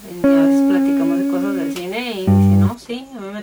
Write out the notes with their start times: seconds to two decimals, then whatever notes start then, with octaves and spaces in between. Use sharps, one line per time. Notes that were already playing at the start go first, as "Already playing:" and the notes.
0.24 C#4
2.27 G2